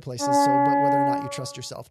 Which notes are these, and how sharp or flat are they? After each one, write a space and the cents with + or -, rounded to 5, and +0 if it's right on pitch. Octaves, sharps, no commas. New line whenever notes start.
C#4 +35